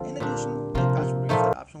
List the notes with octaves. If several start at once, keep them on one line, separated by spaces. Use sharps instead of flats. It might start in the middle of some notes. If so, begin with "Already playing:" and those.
Already playing: D3 F3 C4 F4 A4
A#2 G3 D4
C3 F3 A#3 F4
D3
C3
A#2 F3 A3 D#4